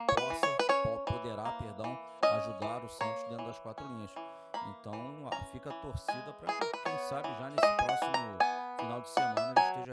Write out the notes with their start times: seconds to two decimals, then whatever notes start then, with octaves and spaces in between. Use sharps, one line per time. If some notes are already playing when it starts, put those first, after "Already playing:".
Already playing: A#3
0.09 C#5
0.17 B4
0.30 E3
0.43 C#5
0.59 B4
0.69 C#4 C#5
1.07 E3
1.45 A#3
1.84 E3
2.23 C#4 D#5
2.62 E3
3.01 A#3 C#5
3.39 E3
3.78 C#4
4.16 E3
4.54 A#3 B5
4.93 E3
5.32 C#4 A#5
5.70 E3
6.08 G#3 G#5
6.47 E3 G#4
6.61 A#4
6.73 B4
6.85 B3 C#5
7.24 E3
7.58 E5
7.63 G#3 D#5
7.79 G#5
7.89 F#5
8.02 E3
8.14 A#5
8.40 B3 G#5
8.79 E3
9.17 B3 F#5
9.37 E5
9.56 F#3 G#5